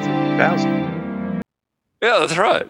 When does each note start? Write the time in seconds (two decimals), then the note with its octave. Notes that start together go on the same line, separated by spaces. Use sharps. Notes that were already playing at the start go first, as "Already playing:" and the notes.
Already playing: D3 G3 C4 E4 G4
0.81 F2 E3 G3 A#3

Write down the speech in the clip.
fifty thousand? Yeah, that's right.